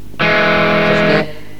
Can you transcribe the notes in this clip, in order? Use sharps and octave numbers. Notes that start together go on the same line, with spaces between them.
E3 G#3